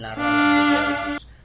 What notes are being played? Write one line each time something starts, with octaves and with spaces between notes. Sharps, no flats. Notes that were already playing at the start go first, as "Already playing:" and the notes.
D4 F5